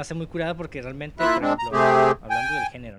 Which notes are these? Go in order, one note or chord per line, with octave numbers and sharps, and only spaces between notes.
A#3 E4 F4 E5 F#6
G#3 C4 D4
A#5
C3 A3 C4 G4 G#4
G5 G#5